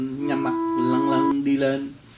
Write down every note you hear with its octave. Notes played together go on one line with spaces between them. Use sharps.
E4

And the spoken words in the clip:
nhắm mắt lăn lăn đi lên